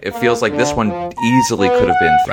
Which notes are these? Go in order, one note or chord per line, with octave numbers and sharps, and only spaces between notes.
A#3
D3
F3
A#5
B3
F#5